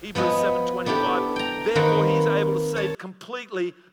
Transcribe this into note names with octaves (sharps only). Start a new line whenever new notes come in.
F3 B3 B4 D#5 G#5
B3 D4 E4 G4 A4
G5 A#5
D#3 A#3 C4 B4 F#5
C#5 A5